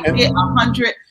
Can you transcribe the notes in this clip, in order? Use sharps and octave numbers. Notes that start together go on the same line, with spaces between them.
E1 F#2 C3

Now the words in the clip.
And- get a hundred